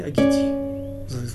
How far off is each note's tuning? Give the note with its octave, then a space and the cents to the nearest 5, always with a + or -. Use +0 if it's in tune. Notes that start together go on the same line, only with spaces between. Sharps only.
C#4 +0 D5 -5